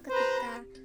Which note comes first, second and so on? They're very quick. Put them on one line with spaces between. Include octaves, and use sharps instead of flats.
C5 B4 A#5 C6